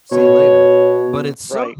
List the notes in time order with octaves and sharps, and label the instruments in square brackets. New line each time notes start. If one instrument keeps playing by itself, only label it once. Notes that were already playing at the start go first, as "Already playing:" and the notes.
[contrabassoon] B2 [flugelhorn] C#5